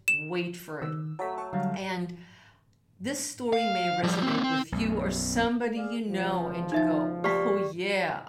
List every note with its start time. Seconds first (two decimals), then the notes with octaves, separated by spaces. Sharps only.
0.08 E7
0.82 D#3 E6
1.19 F#3 A3 A5 A#5 B6
1.38 F#5 A5 C#6
1.53 D3 F#3 G3 F5
3.53 F5
4.03 F3 G3
4.22 A#3 C4
4.43 C4
4.72 B1 F#2
5.76 G#4 D5 F5
6.08 C#2 B2 F3
6.72 D#4 E5 A6
7.24 G4 D5 C#6 F6 B6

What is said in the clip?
wait for it. And this story may resonate with you or somebody you know, and you go, Oh, yeah,